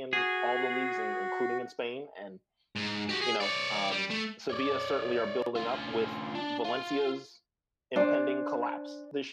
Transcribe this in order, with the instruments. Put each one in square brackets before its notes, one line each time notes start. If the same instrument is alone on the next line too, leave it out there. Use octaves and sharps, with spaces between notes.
[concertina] F#4 [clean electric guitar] G#4
[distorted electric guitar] G#2
F#4 G4
G#4
C#5 D5
G3
A3
[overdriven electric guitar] C#5 D5
D2 F4
D4
F4
[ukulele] D4 C5 G#5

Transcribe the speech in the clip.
in all the leagues, including in Spain. And you know, um, Sevilla certainly are building up with Valencia's impending collapse this